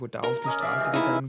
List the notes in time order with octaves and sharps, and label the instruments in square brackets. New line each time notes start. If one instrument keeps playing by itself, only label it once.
[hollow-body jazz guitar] A#4
[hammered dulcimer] C#4 D#5 A#5
D5 E5 F5
E3 G#3 G4
[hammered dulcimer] C#4 [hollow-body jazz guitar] D#4 E4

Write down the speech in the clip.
wo da auf die Straße gegangen